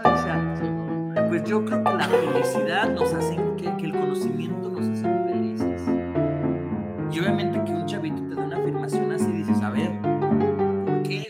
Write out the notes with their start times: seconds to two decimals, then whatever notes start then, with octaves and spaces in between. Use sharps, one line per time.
0.05 E2 D5
0.33 E3
0.60 E3
0.88 E3
1.16 A2 D#5
1.44 A2
1.71 A2 D#5
1.86 D5
1.99 F#3
2.09 A#4
2.13 B4
2.27 C3 C5
2.35 B4
2.42 C5
2.55 G#3 C5
2.83 F2 C5
3.01 B4
3.10 E3
3.20 A#4
3.37 G3 G#4
3.66 G3 G4
3.93 G3 F#4
4.21 A#2
4.49 F#3
4.77 A2
5.04 F#3 F4
5.32 A2
5.60 F2
5.87 F2
6.15 D3 E4
6.43 F2
6.71 G#2
6.98 D#3
7.26 G#2 F4
7.40 F4
7.54 G#2 E4
7.68 F4
7.82 D3
8.09 F#2
8.37 D3 G4
8.56 G#4
8.65 D3
8.74 G4
8.92 G#3 F#4
9.20 G#2
9.48 G#2
9.76 G#2
10.04 D3 F4
10.22 G4
10.31 G2
10.40 G#4
10.59 G3 G4
10.87 D3 F#4